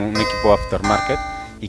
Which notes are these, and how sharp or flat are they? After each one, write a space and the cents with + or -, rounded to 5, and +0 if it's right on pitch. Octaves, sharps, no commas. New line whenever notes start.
C5 -35 D#5 +0
D4 +30 G5 +0 C6 -10